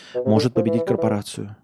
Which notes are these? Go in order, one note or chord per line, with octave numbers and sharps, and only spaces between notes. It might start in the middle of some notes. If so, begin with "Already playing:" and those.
B2
C3
D3
F3
E3
E3
G3
E3